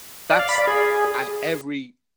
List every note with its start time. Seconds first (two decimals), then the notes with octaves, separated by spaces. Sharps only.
0.30 D5
0.39 F5
0.49 B5
0.58 D5
0.67 G#4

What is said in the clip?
That's and every